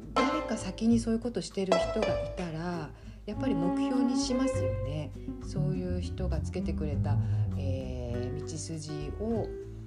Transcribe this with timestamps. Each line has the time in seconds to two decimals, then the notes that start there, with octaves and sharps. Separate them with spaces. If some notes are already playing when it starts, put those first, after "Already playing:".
0.16 C4 D4 C5
1.72 E5
2.02 D5
3.35 C#4
4.31 C5
5.28 C4
5.57 D3
5.76 C4
5.89 E2
6.19 C2
6.37 F2
6.57 G3
6.95 A1
7.10 A2
7.29 G#2
7.47 F#2